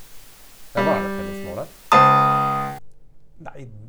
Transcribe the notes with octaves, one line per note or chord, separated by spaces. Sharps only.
G3
C#2 C5 A5 D#6